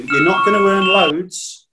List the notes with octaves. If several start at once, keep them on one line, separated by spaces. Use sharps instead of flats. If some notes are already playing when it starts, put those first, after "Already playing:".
E6 F6 C#7 E7
C#6 E6
E7 F7 G7